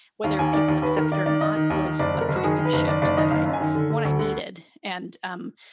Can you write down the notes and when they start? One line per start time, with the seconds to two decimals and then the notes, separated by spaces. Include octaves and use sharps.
0.24 D#2 F5
0.39 D#2 G#5
0.53 D#3 D5
0.68 D#2
0.82 D#2 B4
0.97 D#3 A#4
1.12 D#3 D5
1.26 D#3 D5
1.41 D#3 D#5
1.56 D#3
1.70 D#2
1.85 D#3
1.99 F#1 D5
2.14 F#1
2.21 A#4
2.29 F#1
2.36 F#4
2.44 D#3 G#4
2.59 D#3
2.65 B4
2.73 F#1
2.88 D#3 D5
3.02 F#1 D5
3.17 D#3 D#5
3.31 F#1 F5
3.46 F#2
3.53 G#5
3.60 D#3
3.75 D3
3.90 D3
4.05 D2
4.19 D3 F#5